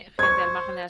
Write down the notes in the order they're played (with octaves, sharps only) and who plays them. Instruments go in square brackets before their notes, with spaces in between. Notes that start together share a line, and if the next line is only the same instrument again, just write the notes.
[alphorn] C5 [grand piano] C#6 G#6